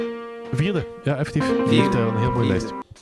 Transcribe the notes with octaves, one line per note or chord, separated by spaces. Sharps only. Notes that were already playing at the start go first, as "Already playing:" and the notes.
Already playing: A#3
C4
A#3
C4
A#3
G3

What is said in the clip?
Vierde, ja, effectief. Die heeft Vierde. eh, een heel mooie Vierde. lijst.